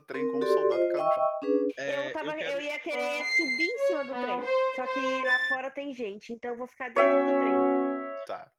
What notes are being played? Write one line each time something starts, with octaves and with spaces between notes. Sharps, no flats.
C4 A#4
F#4 G4 A4 D5 C6
F4 C5 D#5
D#5 E5 G5 C#6 E6
C#4 D4 G#4 B4
B3
C7
C#5
B3
C5
C5
A6
B3 C#4 F#4 C#5 E5 G5